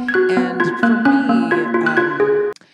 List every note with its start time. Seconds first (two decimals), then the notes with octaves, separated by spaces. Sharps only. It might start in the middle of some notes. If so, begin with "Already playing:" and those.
Already playing: B3
0.08 G#6
0.14 F#4 F#6
0.37 B3
0.60 F4 G#6
0.83 A#3 F#6
1.05 C#4 F#6
1.29 A#3
1.51 F4 G#6
1.74 F4
1.86 F#6
1.97 F4 G#6
2.20 G#4